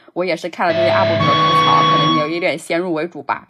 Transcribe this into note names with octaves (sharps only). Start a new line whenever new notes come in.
G#2 E5
D#3 B3 C#6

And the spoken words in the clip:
我也是看了这些 UP 主的吐槽，可能也有一点先入为主吧。